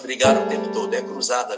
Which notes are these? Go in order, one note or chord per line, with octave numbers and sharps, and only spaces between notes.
G3 A3 B3 G#4